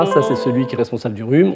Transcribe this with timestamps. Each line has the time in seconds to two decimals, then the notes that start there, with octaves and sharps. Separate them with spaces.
0.02 G3
0.11 C5
0.21 A3
0.30 B4